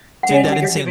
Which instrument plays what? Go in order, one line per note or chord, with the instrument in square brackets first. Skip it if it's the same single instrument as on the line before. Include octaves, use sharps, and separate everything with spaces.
[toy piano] F#5
[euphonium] C#4 [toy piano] D#5
[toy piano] F#5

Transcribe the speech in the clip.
did Danny, that in St.